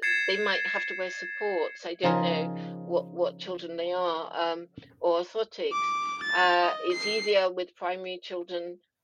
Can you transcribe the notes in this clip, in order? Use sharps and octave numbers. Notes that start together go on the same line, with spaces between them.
G#6 A6 C7 C#7 E7
C#3 F3 D#4 F4 G#4 A#4
D6
A6
D#5
C7